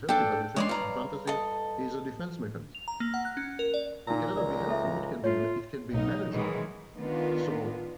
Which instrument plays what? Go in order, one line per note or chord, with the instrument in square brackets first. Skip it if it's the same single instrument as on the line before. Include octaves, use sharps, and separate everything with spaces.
[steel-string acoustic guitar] D4 A4 [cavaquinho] G5
[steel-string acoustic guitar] G#3 [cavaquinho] C#5 D5 C6
[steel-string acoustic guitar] G2 A#5
[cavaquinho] A4 D#5
[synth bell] F7
A#5
A#3
F#5
F#6
C#4
A#4
D5
[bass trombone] A#2 [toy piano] D#4 A#4 [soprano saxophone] A#5
[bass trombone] C#2 [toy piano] A#4 D5
[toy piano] A4 E5
[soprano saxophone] A3 [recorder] F4 [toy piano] C#5
[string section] B1 D#4
B2 D#3 E3 F#3 G#3
[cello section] D#3 B3 D4 F4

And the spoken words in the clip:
healthy by definition. Fantasy is a defense mechanism. It can never be healthy. It can be it can be manageable. So